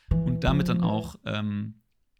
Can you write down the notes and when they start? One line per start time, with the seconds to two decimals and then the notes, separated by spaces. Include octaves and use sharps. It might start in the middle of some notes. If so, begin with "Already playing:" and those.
0.11 E3
0.47 F3
0.83 E3